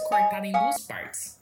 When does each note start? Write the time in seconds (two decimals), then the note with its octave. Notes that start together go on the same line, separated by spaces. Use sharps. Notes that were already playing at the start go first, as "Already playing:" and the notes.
Already playing: D#5
0.12 C#5 G#5 D#6
0.54 C#5 F5 G#5 D#6